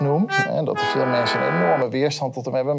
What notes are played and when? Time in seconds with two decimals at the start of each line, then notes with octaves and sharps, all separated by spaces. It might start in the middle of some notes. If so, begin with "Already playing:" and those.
Already playing: A3 D4 F#4
0.27 G4
0.74 G#3 B3 E4 G4 G#4
1.19 A4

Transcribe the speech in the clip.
noem. Hè, dat er veel mensen een enorme weerstand tot hem hebben.